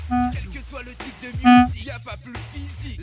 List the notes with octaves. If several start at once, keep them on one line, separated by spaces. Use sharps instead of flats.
B3
B3